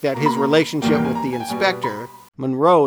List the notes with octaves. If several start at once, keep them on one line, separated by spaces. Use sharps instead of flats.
B2 A#3 A#5
B5
A#5
E2 D#3 G3 A#3 G5
G5
G#5
A#5
G#5
G5
B2 G3 B3 G#5
B5